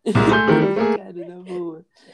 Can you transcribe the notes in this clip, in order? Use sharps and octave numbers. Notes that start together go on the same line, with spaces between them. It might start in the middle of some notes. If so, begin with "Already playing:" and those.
C2 A#2 G#3
A3 G#5 C6 G6
D#3 E3 A3 C4 A#4
G3
A3 A#3 G#4